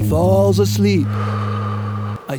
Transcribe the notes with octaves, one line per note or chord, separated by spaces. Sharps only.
G#2
F2
G#2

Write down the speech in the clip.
falls asleep. I